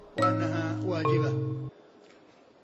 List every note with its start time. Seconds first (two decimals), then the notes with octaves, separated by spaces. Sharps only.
0.18 A2 C4 D#4 C#5 E6
1.05 C3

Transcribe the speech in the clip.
وأنها واجبة.